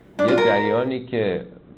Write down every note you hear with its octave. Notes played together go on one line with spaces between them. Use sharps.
D4
F4
A#4